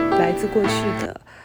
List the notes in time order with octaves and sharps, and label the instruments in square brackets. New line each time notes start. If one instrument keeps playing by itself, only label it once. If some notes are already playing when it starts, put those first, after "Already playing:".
Already playing: [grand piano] B2 A3 D4 A4 D5 [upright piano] E4
[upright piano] G4
[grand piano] A2 A3 E4 A4